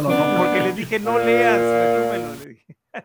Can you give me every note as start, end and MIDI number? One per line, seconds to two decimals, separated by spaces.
0.09 0.67 59
0.09 0.67 62
1.05 2.35 46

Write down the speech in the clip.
No, no, no. Porque le dije, no leas, resúmelo, le dije.